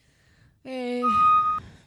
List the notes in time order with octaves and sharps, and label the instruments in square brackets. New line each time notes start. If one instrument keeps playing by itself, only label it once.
[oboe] D#6